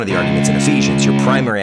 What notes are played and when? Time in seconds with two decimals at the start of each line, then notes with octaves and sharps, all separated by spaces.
0.10 C#2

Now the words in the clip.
of the arguments in Ephesians. Your primary